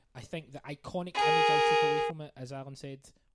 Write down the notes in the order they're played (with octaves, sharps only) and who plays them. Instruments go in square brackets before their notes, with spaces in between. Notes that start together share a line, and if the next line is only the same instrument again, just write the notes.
[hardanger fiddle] G#4 A#4